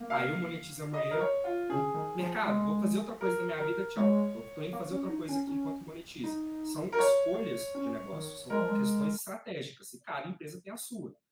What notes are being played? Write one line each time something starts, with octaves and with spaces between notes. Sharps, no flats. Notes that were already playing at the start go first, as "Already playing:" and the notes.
Already playing: A#3
F5
D#5
A#4
C#5
F4
C#4 G#4
D#3
F3
G#3
A#4
A#4
G#3 C#5
A#3
C#4
D#4
C#4
C#4
D#4
A#4
C#5
C#4
D#3
G#3 A#4
F3
G#3